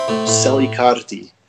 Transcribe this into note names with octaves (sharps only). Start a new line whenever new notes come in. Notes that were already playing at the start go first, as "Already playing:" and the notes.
Already playing: C4 E4
A2
A2